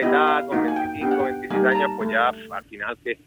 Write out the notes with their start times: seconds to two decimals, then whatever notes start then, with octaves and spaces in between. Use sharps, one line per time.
0.02 B3 E4 G4 D#5
0.27 F5
0.52 A#3 D#4 F#4
0.68 G#5
0.76 G5
1.01 B3 D4 G4 G5
1.11 F#5
1.19 G5
1.50 G3 A#3 D#4 G4 G#5
1.72 A#5
1.75 A5
2.01 A3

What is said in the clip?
y tal, con 25, 26 años, pues ya al final, ¿qué?